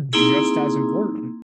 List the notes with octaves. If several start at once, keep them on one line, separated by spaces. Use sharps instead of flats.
A#3 C4 D#4 E4 G#4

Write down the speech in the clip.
just as important.